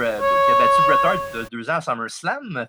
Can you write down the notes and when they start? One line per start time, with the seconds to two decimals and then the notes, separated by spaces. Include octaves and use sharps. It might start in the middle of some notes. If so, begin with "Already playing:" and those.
0.21 C#5